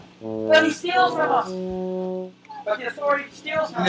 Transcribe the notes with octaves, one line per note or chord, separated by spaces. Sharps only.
A2
C3 D#3 B3 F4 B4
F#3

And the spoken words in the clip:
But he steals from us. But the authority steals from us.